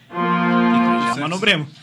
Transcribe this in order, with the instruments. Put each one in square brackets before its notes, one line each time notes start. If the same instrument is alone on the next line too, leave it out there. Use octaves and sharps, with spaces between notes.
[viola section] F3 A#3 F4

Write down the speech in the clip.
Tem que Mas já manobremos.